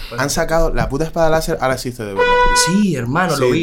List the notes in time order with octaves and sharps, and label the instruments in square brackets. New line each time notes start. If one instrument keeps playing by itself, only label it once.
[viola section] B4